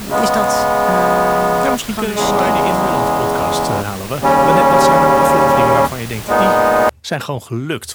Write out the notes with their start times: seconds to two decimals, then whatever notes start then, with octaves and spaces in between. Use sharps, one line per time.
0.09 C#3 G#3 B3
2.15 E2 C#3 G#3
4.21 D#2 C#3 G3 C#4
6.28 A#2 G#3 B3 D#4